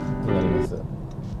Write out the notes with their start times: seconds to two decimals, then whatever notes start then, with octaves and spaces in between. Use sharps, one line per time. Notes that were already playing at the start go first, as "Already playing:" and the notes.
Already playing: B2 G3 D4
0.27 B2 G3 D4 F#4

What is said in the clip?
になります。